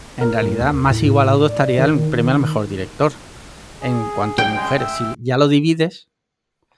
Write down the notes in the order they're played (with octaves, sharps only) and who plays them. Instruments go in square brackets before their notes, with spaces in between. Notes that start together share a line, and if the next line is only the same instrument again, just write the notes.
[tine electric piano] A#4
D#2
A2
D5
D#3
[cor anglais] G#4
[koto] G5
[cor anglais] G#3
E5